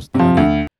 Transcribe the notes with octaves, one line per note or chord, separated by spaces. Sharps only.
C3
F3
D2